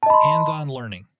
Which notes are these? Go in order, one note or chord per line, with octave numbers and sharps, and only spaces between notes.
D#5 A5 B5 C6